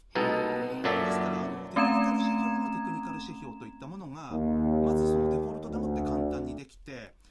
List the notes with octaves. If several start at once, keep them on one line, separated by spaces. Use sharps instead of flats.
C2 B2 B3 D#4 A4
F#2 A#2 F#3 A4 D5 E5
A3 C4 C#4 A#5 G#6 E7
D#2
D2